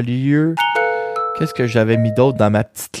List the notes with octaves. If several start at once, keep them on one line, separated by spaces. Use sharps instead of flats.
G#5 A#5 F#6 C#7 F7 G7
A4 B4 F5 F#6 C#7
E6
D#5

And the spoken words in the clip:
lieu. Qu'est-ce que j'avais mis d'autre dans ma petite